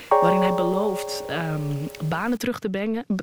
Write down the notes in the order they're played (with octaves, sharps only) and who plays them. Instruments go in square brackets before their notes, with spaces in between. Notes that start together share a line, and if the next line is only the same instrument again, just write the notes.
[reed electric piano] G#4 C#5 D5 G5 A#5 C#6